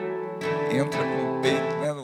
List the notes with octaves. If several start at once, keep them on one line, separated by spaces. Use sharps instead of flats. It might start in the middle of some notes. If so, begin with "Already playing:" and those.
Already playing: E3 F#3 A3 E4
D3 E3 A3 E4
C3 E3 A3 E4
E3 A3 E4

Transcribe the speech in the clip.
entra com o peito, né,